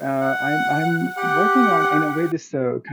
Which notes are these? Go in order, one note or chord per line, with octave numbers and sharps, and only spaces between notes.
F#5
G4 F#5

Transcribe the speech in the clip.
Uh, I'm I'm working on in a way this uh,